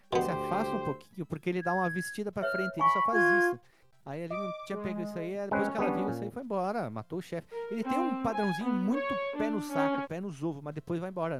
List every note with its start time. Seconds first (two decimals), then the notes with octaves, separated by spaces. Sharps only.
0.13 D2 B2 B3 G4 C5
1.61 G#6
2.42 B4 C#5 E5 F6
2.79 G#5 B5 C#6
3.13 F4 G#6
4.30 D#5 D6
4.73 G#3
5.51 G#3 C4 C#4 B4
5.78 G3 B3 D4
6.08 A#2
7.53 A#4
7.84 C4
8.33 G#5
8.63 B3
8.92 C#5
9.36 D4
9.72 C#4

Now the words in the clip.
se afasta um pouquinho, porque ele dá uma vestida pra frente, ele só faz isso. Aí ali não tinha pego isso aí, depois que ela viu isso aí foi embora, matou o chefe. Ele tem um padrãozinho muito pé no saco, pé nos ovos, mas depois vai embora,